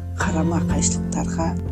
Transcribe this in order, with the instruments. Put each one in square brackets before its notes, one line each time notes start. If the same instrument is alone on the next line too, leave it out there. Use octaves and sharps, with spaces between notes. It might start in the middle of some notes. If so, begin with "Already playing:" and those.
[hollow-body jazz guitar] C2 F2 F3 B4 A#5